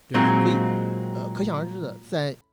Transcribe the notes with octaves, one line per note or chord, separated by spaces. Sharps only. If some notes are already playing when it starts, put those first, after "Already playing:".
A#2 F#3 G#3 C4 D#4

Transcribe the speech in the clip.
对，所以呃，可想而知的，在